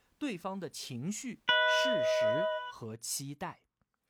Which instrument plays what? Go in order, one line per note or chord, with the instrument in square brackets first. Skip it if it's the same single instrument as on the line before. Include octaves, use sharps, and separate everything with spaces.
[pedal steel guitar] B4 [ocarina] D#5